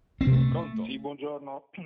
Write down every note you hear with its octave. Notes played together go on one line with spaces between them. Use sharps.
C4
C3
A3